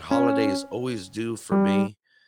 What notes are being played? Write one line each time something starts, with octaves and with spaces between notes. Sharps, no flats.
C#4
G3